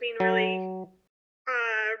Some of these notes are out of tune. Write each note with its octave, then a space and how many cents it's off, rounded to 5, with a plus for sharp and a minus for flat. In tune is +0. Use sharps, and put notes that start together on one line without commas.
F#3 +15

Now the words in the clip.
being really, uh,